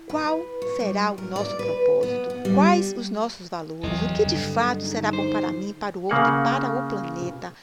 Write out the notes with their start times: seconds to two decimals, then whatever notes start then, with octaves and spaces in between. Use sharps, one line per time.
0.09 B4
0.62 C#5
0.80 G3
1.18 A#4
1.36 D5
1.59 B4
2.03 B3
2.30 B3
2.45 G3
3.83 E2 E3 F#3 A4 C5 D#5
4.25 G2 D3 F#3
4.84 D#4 G#4
5.13 C5 D6
6.10 C#3 A#3 F#5